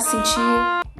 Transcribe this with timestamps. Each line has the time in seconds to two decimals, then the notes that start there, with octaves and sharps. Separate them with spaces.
0.06 D#4
0.37 F4